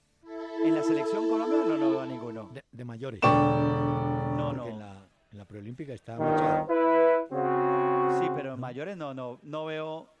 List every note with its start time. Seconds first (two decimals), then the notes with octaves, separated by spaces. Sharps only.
0.21 E4 A4
3.22 E1 D3 D5 G5 C#6 E7
6.18 G1 D#3
6.69 E4 B4
7.32 C#3 C4 F#4